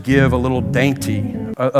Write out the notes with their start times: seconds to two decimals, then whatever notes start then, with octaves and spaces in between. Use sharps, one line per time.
0.10 E2 C3
0.55 F#2 C#3 C#4
1.00 G#2 C#4
1.12 C4
1.23 B3
1.34 A3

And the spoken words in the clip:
give a little dainty, a,